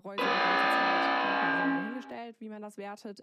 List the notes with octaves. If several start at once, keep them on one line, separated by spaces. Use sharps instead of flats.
C#4 B4